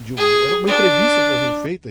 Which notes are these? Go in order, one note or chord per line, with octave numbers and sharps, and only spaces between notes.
G#4
D4